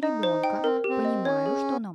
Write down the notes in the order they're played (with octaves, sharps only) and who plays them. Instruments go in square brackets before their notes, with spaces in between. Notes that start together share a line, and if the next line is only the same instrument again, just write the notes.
[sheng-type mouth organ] D#4 [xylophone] D#5
[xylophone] C5
G5
[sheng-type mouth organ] C4 [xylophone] A#4
[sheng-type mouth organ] C4 [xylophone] G4
[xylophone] D#5
[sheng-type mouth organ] C#4 [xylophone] C#5
[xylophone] G#4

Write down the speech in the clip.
ребенка понимаю, что на